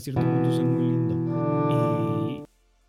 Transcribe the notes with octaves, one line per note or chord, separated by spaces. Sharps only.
B2 E3
D3 D4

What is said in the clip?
cierto punto soy muy lindo. Y